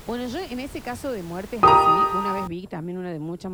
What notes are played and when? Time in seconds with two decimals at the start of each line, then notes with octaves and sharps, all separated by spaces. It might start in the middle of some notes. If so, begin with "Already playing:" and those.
1.63 G4 A5 A#5 D#6